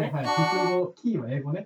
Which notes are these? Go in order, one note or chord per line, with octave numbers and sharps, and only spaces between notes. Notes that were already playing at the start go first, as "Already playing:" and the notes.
D4 F#4 C#6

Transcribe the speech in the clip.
はいはい。複合、キーは英語ね。